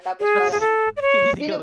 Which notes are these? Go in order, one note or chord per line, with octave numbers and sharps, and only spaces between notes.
G#4
G#4
A4
D5
C#5